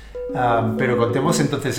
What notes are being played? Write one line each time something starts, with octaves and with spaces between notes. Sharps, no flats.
B4
C#4
F#4
A3
B4
C#4
F#4
A3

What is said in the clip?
Uh, pero contemos entonces